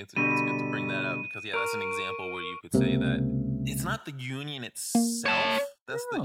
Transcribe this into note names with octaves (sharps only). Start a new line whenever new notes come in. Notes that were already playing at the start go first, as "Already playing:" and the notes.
B2 D3 G3 D#7
A#4 C#6 D7
C#2 C3 D#3 A#3
A#3
C#5 A5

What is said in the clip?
It's it's good to bring that up because yeah, that's an example where you could say that it's not the union itself that's No.